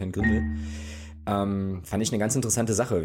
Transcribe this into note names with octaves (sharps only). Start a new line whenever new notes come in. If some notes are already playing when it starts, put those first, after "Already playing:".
D#2 A3 A#6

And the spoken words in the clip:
Herrn Grindel. Ähm, fand ich eine ganz interessante Sache.